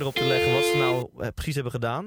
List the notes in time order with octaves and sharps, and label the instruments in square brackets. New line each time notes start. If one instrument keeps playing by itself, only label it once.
[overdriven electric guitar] F4 [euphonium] A4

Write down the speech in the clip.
erop te leggen wat ze nou precies hebben gedaan.